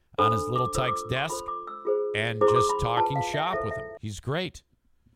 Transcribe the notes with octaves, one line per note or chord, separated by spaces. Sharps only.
D4 A4 C5 B5
D6
F4 A4 C5 E6
D6
C6
F4 A4 C5 B5
D6
E6
F4 G#4 C5
E4 G#4 C5 D6
C6
D6
B5
F4 B4 A5
F5
E5
E4 A4 C5 E5
E5